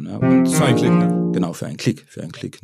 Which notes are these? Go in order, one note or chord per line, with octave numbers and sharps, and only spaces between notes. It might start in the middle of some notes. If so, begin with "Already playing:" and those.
C3 F3
D#3
A#3 D4 F4 G#4
F3
F3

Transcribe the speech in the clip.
Ne? Und, für einen Klick, ja. Genau, für einen Klick, für einen Klick.